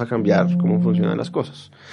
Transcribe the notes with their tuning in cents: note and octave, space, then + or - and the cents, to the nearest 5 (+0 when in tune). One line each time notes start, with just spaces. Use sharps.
F3 +15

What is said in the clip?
a cambiar cómo funcionan las cosas.